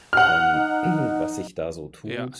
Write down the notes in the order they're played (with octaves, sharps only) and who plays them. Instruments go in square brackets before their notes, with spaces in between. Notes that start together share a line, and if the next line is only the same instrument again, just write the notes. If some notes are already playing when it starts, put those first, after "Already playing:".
[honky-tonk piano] F#5 F6
[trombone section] D#4